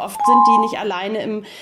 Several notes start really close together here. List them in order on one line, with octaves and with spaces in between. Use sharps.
A5 G#5 C6 B5